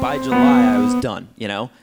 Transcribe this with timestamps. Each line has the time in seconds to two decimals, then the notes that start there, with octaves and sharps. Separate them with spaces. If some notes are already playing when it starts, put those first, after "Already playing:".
Already playing: C4
0.32 B3